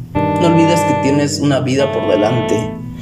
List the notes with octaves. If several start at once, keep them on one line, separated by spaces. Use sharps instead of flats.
G2 D#3 D4
A3